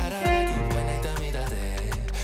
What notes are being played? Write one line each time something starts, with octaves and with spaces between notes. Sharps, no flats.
F4
A#2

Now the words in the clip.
ära räägi, vaid näita, mida teed.